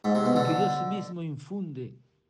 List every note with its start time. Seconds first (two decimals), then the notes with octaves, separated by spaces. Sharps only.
0.04 G#2
0.15 C3
0.25 B2
0.36 D3